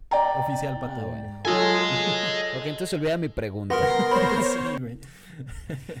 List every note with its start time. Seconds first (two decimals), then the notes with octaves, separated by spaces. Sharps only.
0.11 D5 G5 A#5
1.45 F#3 F4 A4 D#5 G#5
3.70 B3 A#4 C6 A#6
4.11 C5 C#5 B5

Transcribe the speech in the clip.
oficial para ah, todo el mundo, ¿no? ok, entonces olvida mi pregunta. sí, güey.